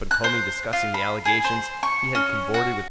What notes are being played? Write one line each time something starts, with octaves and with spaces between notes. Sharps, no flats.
F#6
C5
F4
B5
G#4
C5
C#6
C#4
F#4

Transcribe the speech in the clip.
and Comey discussing the allegations he had cavorted with